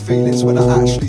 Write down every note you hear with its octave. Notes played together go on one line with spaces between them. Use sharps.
B2
B2
B2
B2
B2